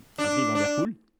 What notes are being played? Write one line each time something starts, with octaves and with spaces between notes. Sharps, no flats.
D4
D4